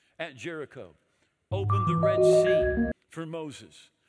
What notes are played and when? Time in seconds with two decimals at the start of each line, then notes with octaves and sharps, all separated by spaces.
1.51 G#2
1.70 D6
1.87 E3
2.03 D#5
2.18 F#4
2.33 D#5
2.47 G#6
2.62 C2
2.77 A#3